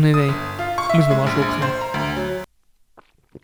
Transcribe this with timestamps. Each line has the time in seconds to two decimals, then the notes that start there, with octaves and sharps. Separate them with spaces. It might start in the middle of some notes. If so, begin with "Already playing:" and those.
0.14 D#6
0.29 G1
0.59 F4
0.78 C#6
0.89 E5
1.11 G#3
1.27 A#1
1.42 A#1
1.62 C5
1.81 A#5
1.94 D2
2.16 F#3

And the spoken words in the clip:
nicht, ey. Ich muss nochmal einen Schluck nehmen.